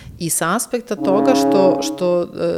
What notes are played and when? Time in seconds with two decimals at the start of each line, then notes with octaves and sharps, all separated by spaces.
0.99 C#3 D#4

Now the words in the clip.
I sa aspekta toga što, što uh,